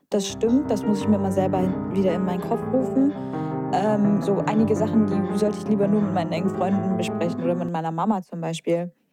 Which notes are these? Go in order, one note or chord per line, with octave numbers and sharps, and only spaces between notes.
G3
C2
C2
C2
D3 A#4
G2
G3
D3
C2
G#3
C2
G#3
G3 G#4
E3 G4
G#4
A2
G3
G3
C3
D#3
C3
G3
C#3
E3
E3
D3
G2
F3
G#3
F3 G4
G#3
F3
C#3
E3
G#2
G#2
G#3
F#4
A2 G4
A2
A2
G#3
B2
B2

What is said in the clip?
Das stimmt. Das muss ich mir mal selber wieder in meinen Kopf rufen. Ähm, so einige Sachen, die sollte ich lieber nur mit meinen engen Freunden besprechen oder mit meiner Mama zum Beispiel.